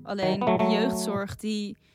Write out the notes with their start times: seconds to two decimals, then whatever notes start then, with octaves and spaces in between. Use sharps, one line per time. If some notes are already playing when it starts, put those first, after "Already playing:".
0.23 D#3 F#3
0.41 B3
0.47 F#3 A3
0.59 F#3 A3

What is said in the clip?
Alleen de jeugdzorg die,